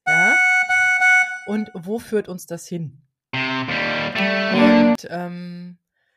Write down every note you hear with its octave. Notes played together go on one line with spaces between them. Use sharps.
F#5
F#5
F#5
C3
D#2 G3
G3 A3
D3 A#3 D4